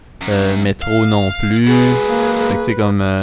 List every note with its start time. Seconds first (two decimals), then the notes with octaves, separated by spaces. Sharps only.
0.21 F#2
0.82 F5
1.67 F#3 G#3 G#4 B4
2.08 A#3